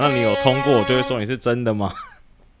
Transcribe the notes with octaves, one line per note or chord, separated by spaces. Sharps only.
C#4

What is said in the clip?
那你有通过，我就会说你是真的吗？